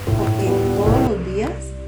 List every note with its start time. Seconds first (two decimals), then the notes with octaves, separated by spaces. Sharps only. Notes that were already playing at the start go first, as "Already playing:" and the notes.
0.07 A2
0.47 G3 B3
0.86 A2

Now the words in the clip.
porque todos los días